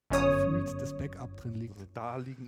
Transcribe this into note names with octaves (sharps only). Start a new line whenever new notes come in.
G1 F#2 C#5 D#6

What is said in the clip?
gefühlt das Backup drin liegt. Also da liegen